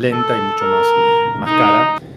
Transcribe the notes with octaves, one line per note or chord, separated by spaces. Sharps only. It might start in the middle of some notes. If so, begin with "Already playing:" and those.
A4
A#4
D#4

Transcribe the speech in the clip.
lenta y mucho más, más cara.